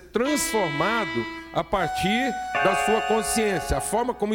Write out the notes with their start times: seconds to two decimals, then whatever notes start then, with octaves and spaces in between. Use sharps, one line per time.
0.25 E4
1.74 F#5
2.55 G#4 C#5 D5 F5 F#6 G6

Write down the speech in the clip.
transformado a partir da sua consciência. A forma como